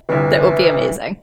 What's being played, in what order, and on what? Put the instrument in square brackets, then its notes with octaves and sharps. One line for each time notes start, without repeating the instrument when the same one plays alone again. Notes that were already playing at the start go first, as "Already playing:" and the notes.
[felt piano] G1 C2 [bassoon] E3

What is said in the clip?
That would be amazing.